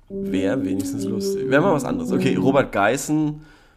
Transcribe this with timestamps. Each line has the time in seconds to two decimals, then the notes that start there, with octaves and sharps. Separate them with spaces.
0.10 G3
0.32 C#4
0.54 C#4
0.76 C#4
0.98 G3
1.20 G4
1.42 C#3
1.64 B3
1.86 B3
2.08 F#3
2.30 C#3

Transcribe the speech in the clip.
Wäre wenigstens lustig. Wäre mal was anderes. Okay, Robert Geißen.